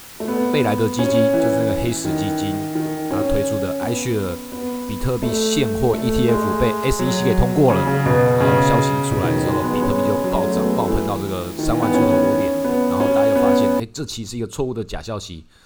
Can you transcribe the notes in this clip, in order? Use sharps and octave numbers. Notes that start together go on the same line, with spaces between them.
A3
B3
C#4
E3
D#3
D#3
C#4
B3
B3
A3
A3
G#3
F#3
C#3
C#3
B2
C#3
B2
D#3
F#3
G#3
B3
C#4
F#3
G#3
A3
B3
A3
A3
E3
D#3
E3
B3
C#4
B3
C#4
B3